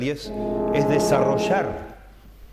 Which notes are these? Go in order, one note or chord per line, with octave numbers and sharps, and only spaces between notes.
A#1 F2 A2 C3 G#3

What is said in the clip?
10 es desarrollar